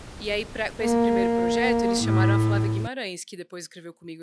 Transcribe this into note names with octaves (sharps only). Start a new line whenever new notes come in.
A#3
A2